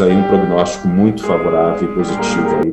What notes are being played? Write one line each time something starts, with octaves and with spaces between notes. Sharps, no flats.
G3 G4
G#3 G#4
G3 G4
G#3 G#4
A#3 A#4
G#3 G#4
G3 G4
A#3 A#4